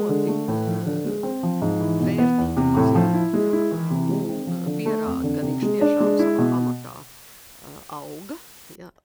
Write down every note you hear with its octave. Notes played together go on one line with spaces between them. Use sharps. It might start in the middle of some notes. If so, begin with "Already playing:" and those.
Already playing: G#3
D3
A3
A2
F3
D3
G#3
C4
F3
G#2
E3
B2
B3
E2
C3
A2
F3
E4
G#3
E4
E3
C3
G#3
C4
F3
D3
A3
F2
D3
C3
G#3
D4
G#3
E4
B2